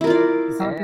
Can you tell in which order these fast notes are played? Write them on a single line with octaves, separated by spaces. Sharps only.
E4 A#4 F4 D5